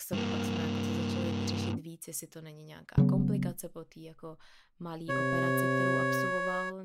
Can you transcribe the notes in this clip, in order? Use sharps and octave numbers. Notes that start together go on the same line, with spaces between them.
G2 A#3
C#3 F#3 B3
C3 C#5